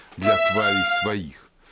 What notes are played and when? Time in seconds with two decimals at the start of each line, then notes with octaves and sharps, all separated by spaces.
0.24 E5
0.62 F5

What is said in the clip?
для тварей своих».